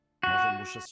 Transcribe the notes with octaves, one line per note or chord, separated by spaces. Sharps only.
F#4